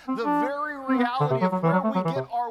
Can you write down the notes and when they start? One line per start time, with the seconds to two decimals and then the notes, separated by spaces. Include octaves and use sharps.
0.08 C4
0.25 D4
0.89 C4
0.98 B3
1.20 D3
1.31 C3
1.41 F#3
1.52 F#3
1.63 E3
1.73 F#3
1.84 A3
1.95 F#3
2.05 E3
2.16 C3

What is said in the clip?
the very reality of where we get our